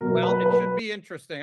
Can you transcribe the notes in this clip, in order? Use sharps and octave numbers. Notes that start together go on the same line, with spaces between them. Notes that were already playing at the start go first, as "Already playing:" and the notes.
B2 F#3 A#4
B4
B4